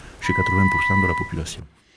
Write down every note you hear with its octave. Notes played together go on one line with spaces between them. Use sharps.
B5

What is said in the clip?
chez 80% de la population.